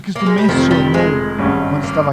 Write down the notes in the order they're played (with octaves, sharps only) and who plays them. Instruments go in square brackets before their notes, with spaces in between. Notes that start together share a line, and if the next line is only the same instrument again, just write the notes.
[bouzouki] A#3
G#3
G3
[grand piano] F1 F2 D#3 [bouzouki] F3
[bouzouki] G3
G#3
[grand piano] G#1 G2 G3 C#4
[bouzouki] A#3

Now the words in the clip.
Cristo mencionou quando estava